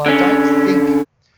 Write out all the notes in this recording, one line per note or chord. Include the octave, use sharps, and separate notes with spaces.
D3 C#4